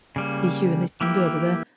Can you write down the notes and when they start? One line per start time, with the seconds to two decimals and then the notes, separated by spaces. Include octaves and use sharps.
0.16 C#3 G3 A#3
1.01 E3 A#3 E4 G4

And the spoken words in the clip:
I 2019 døde det